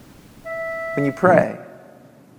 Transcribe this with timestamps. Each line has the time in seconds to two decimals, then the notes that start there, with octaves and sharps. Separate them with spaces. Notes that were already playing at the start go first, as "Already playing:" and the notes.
0.46 E5
1.25 B2 F3 A#3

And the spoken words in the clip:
when you pray,